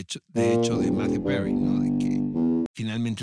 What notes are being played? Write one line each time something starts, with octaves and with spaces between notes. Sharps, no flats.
A#2
E1
E1
G2
G1
G1
E2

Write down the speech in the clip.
hecho, de hecho, de Matthew Perry, ¿no? De que finalmente